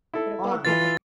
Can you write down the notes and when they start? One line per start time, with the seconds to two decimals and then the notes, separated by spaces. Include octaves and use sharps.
0.14 E4 A4
0.65 E3 F4 A6